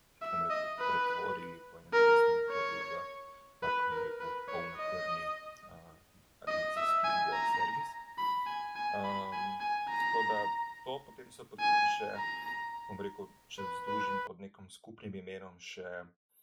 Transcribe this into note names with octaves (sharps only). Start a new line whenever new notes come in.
E5
D#5
B4
A#4
C#5
B4
A#4
B4
C#5
D#5
D#5
E5
G#5
A#5
B5
G#5
G#5
B5
G#5
G#5
A#5
G#5
A#5
B4
B4